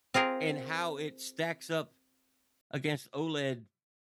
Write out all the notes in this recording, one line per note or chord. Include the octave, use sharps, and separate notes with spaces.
C4 F4 G#4 A#4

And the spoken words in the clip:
and how it stacks up against OLED